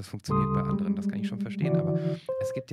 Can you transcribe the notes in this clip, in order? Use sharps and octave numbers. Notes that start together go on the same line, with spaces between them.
D2 C#3 G3 A4 C6 D#6
G3 G#3
D3 E3 F3 E4 F#4 D5
C5